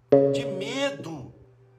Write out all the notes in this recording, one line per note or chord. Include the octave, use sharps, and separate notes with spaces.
C#3